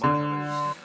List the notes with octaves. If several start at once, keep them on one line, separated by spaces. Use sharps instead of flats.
D3